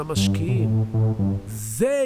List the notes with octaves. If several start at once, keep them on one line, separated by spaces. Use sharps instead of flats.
G2
B2
A2
A2
G2